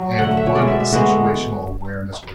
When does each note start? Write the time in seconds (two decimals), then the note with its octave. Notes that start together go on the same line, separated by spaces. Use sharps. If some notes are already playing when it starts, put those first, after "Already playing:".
Already playing: F#3
0.18 D3 A3 F#5
0.37 E5
0.47 C#5
0.55 B2 G#3 B3 D5
0.67 E5
0.80 E5
0.93 D3 G#3 B3 F#4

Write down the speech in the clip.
And would situational awareness work?